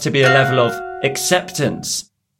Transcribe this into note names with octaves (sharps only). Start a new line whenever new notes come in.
F#4 F5